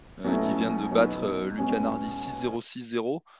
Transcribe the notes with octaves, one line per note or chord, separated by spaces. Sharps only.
B2 F#3 A3 C#4 E4
F#3 B3 D#4
B2 G#3 C#4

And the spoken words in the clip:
euh, qui vient de battre euh, Luca Nardi 6-0, 6-0.